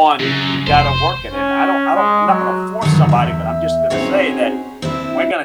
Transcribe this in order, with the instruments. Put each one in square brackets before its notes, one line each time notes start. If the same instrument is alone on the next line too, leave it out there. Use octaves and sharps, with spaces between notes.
[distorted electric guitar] F#2 [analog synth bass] C#3
[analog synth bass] F1 [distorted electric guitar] C5
[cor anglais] C#4
G#3
F#3
[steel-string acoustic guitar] G2 D3 D#3 F3 F#3
E2 E5
C4 C#4 D#4 F#4 G#4 C#5
C4 D4 E4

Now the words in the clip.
on. You, you've got to work it. And I don't, I don't, I'm not going to force somebody, but I'm just going to say that we're going